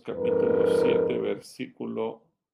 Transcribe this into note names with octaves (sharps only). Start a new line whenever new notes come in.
F2 G#2 A#4 B4